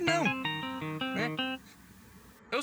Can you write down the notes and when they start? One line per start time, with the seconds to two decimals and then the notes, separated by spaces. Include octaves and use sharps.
0.07 D#3 F5
0.25 C4 G#5
0.45 D#3 A#5
0.63 C4
0.81 D#3
1.01 C4
1.19 D#3
1.39 C4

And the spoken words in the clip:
não, né? Eu